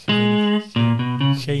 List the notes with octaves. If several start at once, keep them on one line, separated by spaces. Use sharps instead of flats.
G#3
A#2
B2
C#3